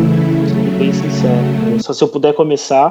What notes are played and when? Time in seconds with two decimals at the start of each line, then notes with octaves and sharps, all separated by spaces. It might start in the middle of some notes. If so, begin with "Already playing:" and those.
Already playing: C#3 E3 A3 E4
0.31 C#3 F#3 A3
1.51 B2 A3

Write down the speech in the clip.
Sendo bem sincero. Só se eu puder começar.